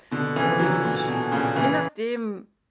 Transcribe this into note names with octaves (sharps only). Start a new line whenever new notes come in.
B2 D3
C#3 E3
D3 F#3
A#2
B2
A#2 C#3
C#3 E3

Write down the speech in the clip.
Und je nachdem,